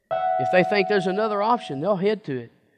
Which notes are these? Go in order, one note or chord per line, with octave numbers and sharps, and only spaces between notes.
E5 F#5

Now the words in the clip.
If they think there's another option, they'll head to it.